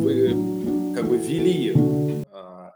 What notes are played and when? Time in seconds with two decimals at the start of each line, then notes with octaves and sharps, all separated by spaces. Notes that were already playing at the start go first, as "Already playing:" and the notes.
Already playing: A2 E3 B3 E4
0.27 F#3 D4 F#4
0.64 F#3 D4 F#4
1.00 E3 A3 F#4
1.38 E3 A3 F#4
1.75 D3 A3 F#4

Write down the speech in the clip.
вы как бы вели а,